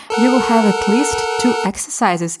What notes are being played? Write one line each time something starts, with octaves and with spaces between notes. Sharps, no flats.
A4 A#4 F#5